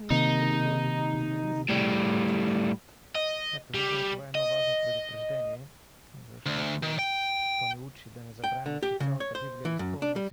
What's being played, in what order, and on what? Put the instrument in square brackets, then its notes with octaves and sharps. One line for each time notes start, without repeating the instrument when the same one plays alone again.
[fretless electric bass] C3 D#3 A#3 [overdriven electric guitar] D#4
[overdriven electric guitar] A2 G3
D#5
G3
D#5
[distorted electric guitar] D2
D#3
G5
[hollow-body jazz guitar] G5
D3
G4
C#3
C#5
C5
E3
F#2
D4
G3